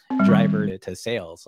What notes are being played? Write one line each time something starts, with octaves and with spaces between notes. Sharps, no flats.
C4
G3
D#3